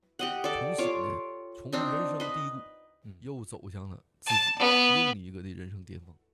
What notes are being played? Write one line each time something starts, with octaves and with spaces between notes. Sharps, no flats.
G4 D#5 F#5
A4 D5
F4 C#5 D6
C4 D4 D#4
B4 D#5
A5
B3